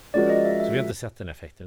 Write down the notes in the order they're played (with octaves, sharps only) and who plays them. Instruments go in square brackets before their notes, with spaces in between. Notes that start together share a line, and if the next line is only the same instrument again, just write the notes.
[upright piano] F3 G#3 C#4 F#4 A#4 [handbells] D5
[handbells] D#5
E5
E5